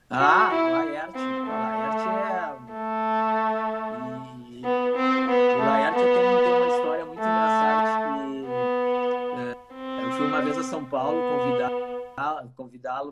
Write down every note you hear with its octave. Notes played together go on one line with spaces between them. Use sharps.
F#4
E4
C4
A3
A3
B3
C4
B3
A3
B3
A3
B3
C4
B3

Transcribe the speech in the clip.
Ah, a Laerte. A Laerte é e e Laerte eu tenho tenho uma história muito engraçada de que é, eu fui uma vez a São Paulo convidá-lo